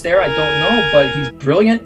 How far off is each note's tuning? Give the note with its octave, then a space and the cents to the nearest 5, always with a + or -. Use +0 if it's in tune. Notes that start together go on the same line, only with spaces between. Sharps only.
A#4 +0 G#5 +0